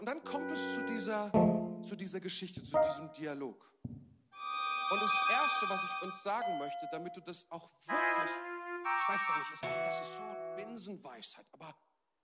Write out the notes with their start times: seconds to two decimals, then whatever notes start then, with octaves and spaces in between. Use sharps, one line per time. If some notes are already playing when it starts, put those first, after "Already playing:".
0.24 F#2 B4 G5
1.34 F3 G#3 A3
2.74 D#4 D#5 F5
4.37 G5 D6 D#6
6.42 F5
7.89 E4 F4 C5 D#5 G#5 B5
8.30 F4
8.84 G5 A#5 C#6 D6 E6
9.63 E3 F#4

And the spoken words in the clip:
Und dann kommt es zu dieser, zu dieser Geschichte, zu diesem Dialog. Und das Erste, was ich uns sagen möchte, damit du das auch wirklich, ich weiß gar nicht, ist auch, das ist so Binsenweisheit, aber